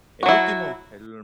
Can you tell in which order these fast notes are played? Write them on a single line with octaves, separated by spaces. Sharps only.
F#4 F#3 E4